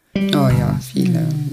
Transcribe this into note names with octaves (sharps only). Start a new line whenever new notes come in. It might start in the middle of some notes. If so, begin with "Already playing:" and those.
G3
G1